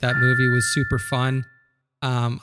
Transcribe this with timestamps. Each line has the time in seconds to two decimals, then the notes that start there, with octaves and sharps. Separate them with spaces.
0.07 F6 A6